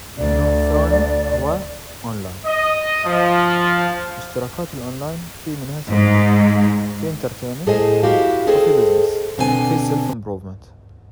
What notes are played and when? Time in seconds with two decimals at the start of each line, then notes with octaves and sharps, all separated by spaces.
0.19 D2 D5
2.45 D#5
3.05 F3
5.89 G#2
7.67 A2 G#4 A4 C5 D#5 G#5
8.03 E4 F#4 G4 F5
8.47 G#4 A4 C5 D#5 G5
9.38 B2 D3 C4 D4 A4 G#5